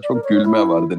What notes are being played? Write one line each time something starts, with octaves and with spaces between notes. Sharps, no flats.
D5
A#4
C#5
C#5
E4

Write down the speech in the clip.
çok gülme vardır.